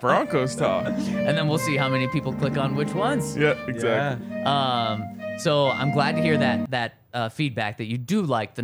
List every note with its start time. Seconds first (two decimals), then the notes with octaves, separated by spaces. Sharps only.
0.23 D#2 D3 G3 A#3 D5
0.69 D#5
1.13 D5
1.58 C5
2.04 D#2 D3 G#3 C4
2.94 A#4
3.39 D5
3.84 G#2 G3 A#3 D5
4.30 D#5
4.75 F5
5.20 D#5
5.65 G2 D#3 A#3 F5
6.11 D#5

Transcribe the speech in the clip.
Broncos talk. and then we'll see how many people click on which ones Yeah, exactly. um so i'm glad to hear that that uh, feedback that you do like the